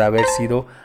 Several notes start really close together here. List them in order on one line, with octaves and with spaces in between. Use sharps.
A#5 C5 A5